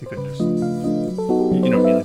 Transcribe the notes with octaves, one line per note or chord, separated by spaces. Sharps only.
C5
C#3 B4
F3 A3 D4 F4 D#5
C#3 F5
F3 A3 D4 F4 D#5
F#3
A4
B3 D#4 F#4
G4
F#3
C5
B3 D#4 B4
E5